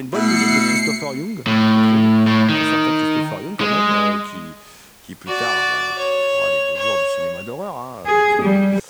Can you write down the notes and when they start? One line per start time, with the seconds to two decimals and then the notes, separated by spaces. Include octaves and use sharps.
0.13 B2 A3 E4 C7 C#7
1.47 A2
2.27 A2
2.49 D#3
3.61 G#3
5.28 F#4 D5
5.98 C#5
6.76 C#5
8.06 G#4
8.42 G3